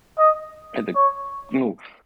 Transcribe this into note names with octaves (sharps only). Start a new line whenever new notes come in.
D#5
C#5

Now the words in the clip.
Это, ну,